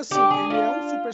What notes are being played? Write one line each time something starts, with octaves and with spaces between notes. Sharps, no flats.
D4 G4
G#4
F4